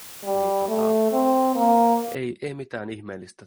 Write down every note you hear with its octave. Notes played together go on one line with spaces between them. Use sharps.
G3
A3
C4
A#3